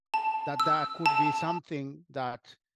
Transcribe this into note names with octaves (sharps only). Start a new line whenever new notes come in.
A5
E6
A5